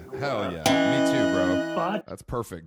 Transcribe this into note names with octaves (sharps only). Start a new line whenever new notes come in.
E3 C#4 D#5 G5 F#6